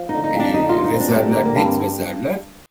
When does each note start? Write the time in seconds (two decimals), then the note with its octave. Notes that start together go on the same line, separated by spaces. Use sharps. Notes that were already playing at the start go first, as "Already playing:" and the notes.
Already playing: F3
0.09 D#4
0.14 D3
0.24 D#4
0.35 F2 D4
0.54 D3 D#4
0.69 F4
0.75 G2
0.84 D#4
0.95 C4 D4
1.08 A#3
1.15 G3 A3
1.31 D3 A#3
1.45 A#3
1.56 G2
1.62 C4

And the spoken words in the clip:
e, rezervler, net rezervler